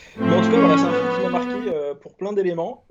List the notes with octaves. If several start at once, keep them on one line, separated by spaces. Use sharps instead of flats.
A2 F3 A3 C4
C#4
B3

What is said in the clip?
mais en tout cas, voilà, c'est un film qui m'a marqué euh, pour plein d'éléments,